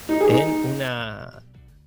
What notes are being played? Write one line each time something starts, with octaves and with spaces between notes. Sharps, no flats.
D#4
G#4
D#4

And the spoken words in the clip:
en una,